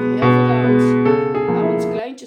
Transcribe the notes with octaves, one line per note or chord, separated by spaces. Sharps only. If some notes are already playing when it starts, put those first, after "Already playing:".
Already playing: B2 G#3 B3
B2
G#3 B3
C#3 A4
G#4
F3 A#3
E4